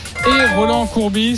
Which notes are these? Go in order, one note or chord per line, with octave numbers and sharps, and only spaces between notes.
F5
C#5
F5
G#5
D4